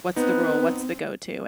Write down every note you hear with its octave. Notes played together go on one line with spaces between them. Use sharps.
B3 C4 D#4 B4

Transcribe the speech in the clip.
What's the rule? What's the go to?